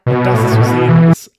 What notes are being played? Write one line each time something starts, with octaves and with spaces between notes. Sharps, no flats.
B2
A2
B2
A2
B2
E3